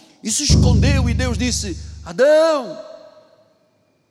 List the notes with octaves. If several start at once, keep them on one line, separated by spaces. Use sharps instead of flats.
D2 G2 B2